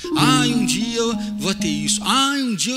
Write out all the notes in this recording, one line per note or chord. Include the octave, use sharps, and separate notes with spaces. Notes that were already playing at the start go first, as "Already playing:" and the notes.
F4
D#4
D3 D4
B3
A#3
G#3
G#3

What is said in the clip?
Ai, um dia eu vou ter isso. Ai, um dia.